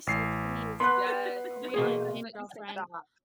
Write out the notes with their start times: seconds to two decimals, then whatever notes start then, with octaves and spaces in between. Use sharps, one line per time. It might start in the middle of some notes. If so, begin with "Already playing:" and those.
0.07 A1 C7
0.80 B3 B4 B5 C6 F#6
1.74 B2 A#3 G#4